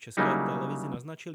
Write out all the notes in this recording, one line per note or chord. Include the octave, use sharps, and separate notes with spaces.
C#3 F#3 G3 A#3 D#4 E4